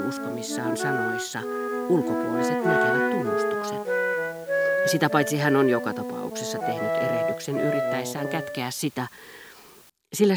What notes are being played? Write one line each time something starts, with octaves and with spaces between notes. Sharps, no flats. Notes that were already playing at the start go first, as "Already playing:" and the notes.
Already playing: C#4
A3
A3 D4
E4
F#4
B3 G#4
B3
E4
B3
A3 F#4
B3
F#4
A3 G#4
G#3
F#3 B4
E3
E3 C#5
F#3
A3 D5
D5
B3
A3
E3 F#5
E5
D3 E5
B2
C#3 D5